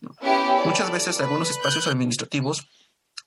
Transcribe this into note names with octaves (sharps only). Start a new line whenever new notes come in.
B3 C#4 E4 G4
A4 D5
B4
F#6 G6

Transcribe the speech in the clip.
¿no? Muchas veces algunos espacios administrativos